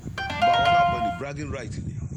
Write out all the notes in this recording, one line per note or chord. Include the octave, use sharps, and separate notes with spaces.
G5
D4
F4
A#4
F4